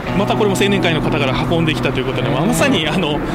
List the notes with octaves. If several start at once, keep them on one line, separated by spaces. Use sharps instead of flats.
B2
A#2 G3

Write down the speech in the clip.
またこれも青年会の方から運んできたということで、まさにあの